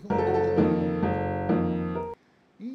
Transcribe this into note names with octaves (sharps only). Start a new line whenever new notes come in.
F#1 A#4
A4
F#4
A4
F2 D#3 A#3
F#1
F2 D#3 A#3
A#4